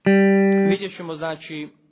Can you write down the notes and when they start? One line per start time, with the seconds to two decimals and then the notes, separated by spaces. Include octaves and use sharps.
0.06 G3